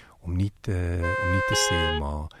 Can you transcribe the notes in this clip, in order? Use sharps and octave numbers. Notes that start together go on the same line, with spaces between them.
C5
G#4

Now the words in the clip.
Om nie te om nie te sê maar